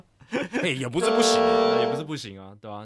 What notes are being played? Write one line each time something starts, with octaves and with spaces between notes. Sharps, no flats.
G3 A3 A#3